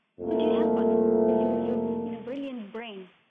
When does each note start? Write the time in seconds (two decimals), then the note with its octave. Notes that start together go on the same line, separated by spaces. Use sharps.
0.20 C2 F2 A3 A#3